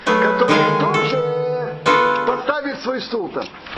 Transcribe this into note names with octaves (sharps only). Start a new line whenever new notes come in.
F#3 A3 B3 G#4
D3 D#3 G3 G#3 G#4 F5
A4
B3 D4 F4 F#4 G#4 A4